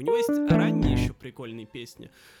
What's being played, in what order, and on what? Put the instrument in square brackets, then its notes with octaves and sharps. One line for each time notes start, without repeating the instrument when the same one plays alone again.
[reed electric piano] A#4
D4
[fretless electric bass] E3 A3
G1 B2